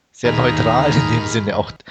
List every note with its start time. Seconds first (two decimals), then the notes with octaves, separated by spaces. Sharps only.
0.25 D#2 D#3 G#4 A#5 B5 F6